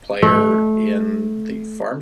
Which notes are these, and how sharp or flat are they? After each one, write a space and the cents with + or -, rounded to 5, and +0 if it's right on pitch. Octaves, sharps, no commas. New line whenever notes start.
A3 -20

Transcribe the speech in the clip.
player in the farm